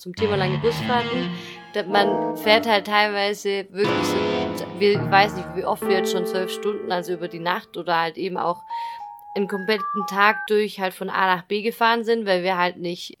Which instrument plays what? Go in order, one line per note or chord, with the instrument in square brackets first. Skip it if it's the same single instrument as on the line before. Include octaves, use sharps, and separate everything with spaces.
[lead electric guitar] G2
D2
D#2
A2
A#3
F3
[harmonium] G#5
E3 A3 A#3 D#4
G2 D4 E5 F5
[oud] F2 G#2 D4 [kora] E3 C4 [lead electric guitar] B3 E4 [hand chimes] F4
[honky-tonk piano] D#2 D#3
[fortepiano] A3 G4
[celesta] A5
A#5
G#5
G#6
D6
G#5
G6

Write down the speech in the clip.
Zum Thema lange Busfahrten, dass man fährt halt teilweise wirklich so, ich weiß nicht, wie oft wir jetzt schon zwölf Stunden, also über die Nacht oder halt eben auch einen kompletten Tag durch halt von A nach B gefahren sind, weil wir halt nicht